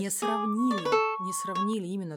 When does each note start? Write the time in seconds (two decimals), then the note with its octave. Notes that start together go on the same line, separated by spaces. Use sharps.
0.22 G#4 D6
0.57 C#6
0.71 D5
0.78 C#5
0.85 B4
0.92 A4
1.55 C#5